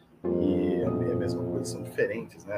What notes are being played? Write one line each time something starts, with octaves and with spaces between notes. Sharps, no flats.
F2 G3 A#3 F4
A#1 B2 D#6